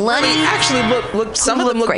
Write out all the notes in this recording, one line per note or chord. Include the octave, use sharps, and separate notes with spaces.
B2 D#3 D#4 A4 F5 C#6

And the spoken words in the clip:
plenty really, actually look, look some of them look look great.